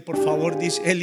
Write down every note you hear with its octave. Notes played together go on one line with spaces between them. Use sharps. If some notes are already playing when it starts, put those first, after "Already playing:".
D4 G4
F4
G#4
G#4